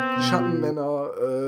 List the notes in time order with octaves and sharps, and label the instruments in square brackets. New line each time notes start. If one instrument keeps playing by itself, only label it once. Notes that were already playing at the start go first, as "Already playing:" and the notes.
Already playing: [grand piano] B3 [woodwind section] C4
[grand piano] B2
F4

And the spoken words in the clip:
Schattenmänner, äh,